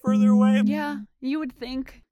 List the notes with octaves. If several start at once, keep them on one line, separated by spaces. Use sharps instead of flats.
G#3